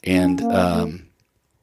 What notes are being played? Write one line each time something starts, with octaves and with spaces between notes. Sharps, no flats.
C#4
A#3
A3